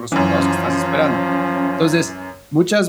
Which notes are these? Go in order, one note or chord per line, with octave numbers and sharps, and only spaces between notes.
F#2 E3 F3 C#4